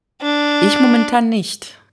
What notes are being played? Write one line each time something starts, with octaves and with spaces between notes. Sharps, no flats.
D4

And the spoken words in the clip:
Ich momentan nicht.